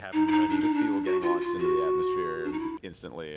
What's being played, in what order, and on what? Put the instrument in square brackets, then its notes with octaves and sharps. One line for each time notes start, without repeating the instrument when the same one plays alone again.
[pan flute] D#4
E4
D#4
D4
D#4
D4
F#4
F4
F4
F#4
D4
D#4
E4